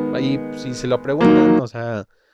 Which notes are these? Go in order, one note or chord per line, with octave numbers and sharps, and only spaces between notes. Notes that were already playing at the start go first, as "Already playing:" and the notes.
Already playing: D#3 G#3 B3
D#3 F#3 A#3